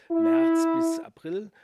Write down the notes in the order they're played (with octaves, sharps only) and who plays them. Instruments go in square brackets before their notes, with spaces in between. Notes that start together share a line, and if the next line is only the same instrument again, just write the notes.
[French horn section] E4